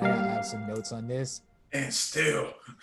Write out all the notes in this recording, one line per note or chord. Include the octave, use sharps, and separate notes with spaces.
G3 A#3 F5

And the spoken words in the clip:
I I have some notes on this. And still,